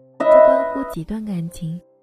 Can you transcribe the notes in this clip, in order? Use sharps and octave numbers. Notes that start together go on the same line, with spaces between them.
B4 D#5 E5